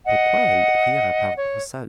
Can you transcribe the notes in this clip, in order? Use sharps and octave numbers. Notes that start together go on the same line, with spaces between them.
D#5 F#5
C#5